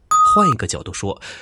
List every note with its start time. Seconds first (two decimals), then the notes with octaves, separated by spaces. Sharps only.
0.11 D#6